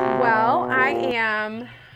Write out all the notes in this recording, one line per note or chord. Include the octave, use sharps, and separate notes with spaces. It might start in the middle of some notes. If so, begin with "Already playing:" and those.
Already playing: C3 F#4
B2
A#2 G4
F4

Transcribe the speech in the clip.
Well, I am